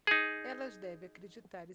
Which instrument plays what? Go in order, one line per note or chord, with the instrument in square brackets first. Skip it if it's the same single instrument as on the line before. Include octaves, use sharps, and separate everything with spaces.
[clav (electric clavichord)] D#4 G#4